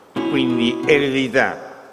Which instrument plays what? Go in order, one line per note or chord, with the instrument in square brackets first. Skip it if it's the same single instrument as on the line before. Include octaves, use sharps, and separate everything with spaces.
[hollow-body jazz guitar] B2 C#4 E4
B2
B2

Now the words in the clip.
quindi eredità